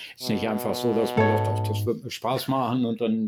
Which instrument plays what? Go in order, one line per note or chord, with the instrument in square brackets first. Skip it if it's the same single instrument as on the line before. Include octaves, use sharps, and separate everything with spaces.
[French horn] B2
[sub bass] G#2 [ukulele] A4 C#5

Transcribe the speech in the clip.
ist nicht einfach so, dass man sagt, ach, das wird mir Spaß machen und dann,